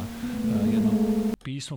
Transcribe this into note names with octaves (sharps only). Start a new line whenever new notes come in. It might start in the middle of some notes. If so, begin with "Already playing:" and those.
Already playing: A#3
B3
A3
A3
G#3
A#3
A3
G#3
A3